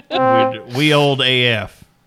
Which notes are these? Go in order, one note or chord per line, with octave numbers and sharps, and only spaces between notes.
C4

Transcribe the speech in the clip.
We we old AF.